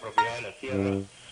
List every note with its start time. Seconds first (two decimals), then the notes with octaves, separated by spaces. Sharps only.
0.18 A#5 F6 A#6
0.71 G2